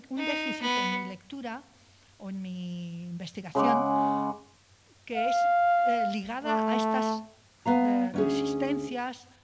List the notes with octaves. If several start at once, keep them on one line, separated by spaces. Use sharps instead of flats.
D#4
B3
C#3 G#3 F#5 D6
F5
A3
B3 F5 A#5
D2 C#4 G#4